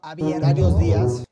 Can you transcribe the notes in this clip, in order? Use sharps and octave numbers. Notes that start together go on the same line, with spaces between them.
D#3
C#3
F#2
E2
F#2
G#2
B2